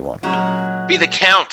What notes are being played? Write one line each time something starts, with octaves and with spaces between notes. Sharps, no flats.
A#2 F#3 G#3 C#4 F#4